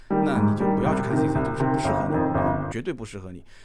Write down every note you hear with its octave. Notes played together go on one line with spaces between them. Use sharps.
D#3 G3
G#2
D#3 G3
C2
C3 D#3
C2
C3 D#3
G1
F2 D#3
G1